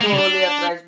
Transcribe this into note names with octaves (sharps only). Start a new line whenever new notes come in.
A#3
G#3
C#3
D4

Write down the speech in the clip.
do rolê atrás de